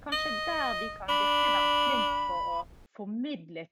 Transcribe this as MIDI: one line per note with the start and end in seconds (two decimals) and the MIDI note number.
0.12 1.00 75
1.09 2.42 62
1.09 2.60 83